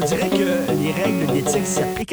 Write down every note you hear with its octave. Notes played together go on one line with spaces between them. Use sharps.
D3
E3
F#3
G3 C#4
G2
G2 B2
F#3
A2 C#4
G2
B2
G2 D3
C#3
F#3
D3 F#4